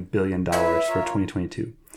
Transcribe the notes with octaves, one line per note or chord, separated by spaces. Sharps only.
E4 B4 C#5 E5
F4 A#4 C#5